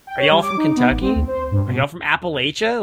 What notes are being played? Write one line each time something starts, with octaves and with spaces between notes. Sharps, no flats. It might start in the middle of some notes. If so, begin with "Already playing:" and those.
G5
C#5
G3
D6
D#4
B3
G#1
C4
D2
C5
G2
B2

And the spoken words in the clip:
Are y'all from Kentucky? Are y'all from Appalachia?